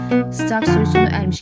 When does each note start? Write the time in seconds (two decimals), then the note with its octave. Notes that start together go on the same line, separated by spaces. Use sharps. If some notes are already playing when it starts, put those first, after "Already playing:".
Already playing: B1 B2
0.11 B3
0.39 D#4
0.62 D#4
0.67 F2 D3 F3 F4
0.95 F#4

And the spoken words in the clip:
Stark soyu sonu ermiş